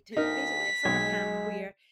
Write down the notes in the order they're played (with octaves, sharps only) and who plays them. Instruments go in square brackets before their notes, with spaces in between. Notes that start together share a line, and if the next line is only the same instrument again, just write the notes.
[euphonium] D2 [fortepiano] D#4 A#4 [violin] B6
[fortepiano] B1 [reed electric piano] F#3 G#6 [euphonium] G#3